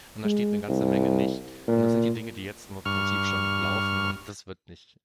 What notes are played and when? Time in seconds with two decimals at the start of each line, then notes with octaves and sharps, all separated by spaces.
0.24 G#3
0.69 C2
1.68 A#2
2.86 G2 C#6 F6